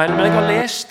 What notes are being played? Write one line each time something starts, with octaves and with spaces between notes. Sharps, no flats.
E2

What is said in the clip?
heller, men jeg har lest